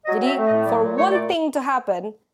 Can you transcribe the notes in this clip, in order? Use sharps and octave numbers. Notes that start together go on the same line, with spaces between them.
F#3 D#5
C4 E5
A3
D#5
A2
F#3 D5
A#2
A3 C#5
A#2 D5